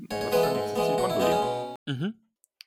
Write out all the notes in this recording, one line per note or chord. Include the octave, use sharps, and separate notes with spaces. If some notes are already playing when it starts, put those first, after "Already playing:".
G#2 C#5
C#5
E3 G#3 B3 B4
A4
G#2
E3 G#3 B3
B2 F#4
E4
G#3 B3 D#4
C#4
B2